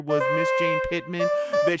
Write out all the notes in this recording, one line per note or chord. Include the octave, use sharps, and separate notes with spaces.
D5
C5
D5
D5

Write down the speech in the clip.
was Miss Jane Pittman, that